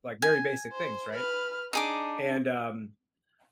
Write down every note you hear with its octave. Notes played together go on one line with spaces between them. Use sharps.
G#5
C5
B4 F6
D4 D#4 G#4 D6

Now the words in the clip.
Like very basic things right? And um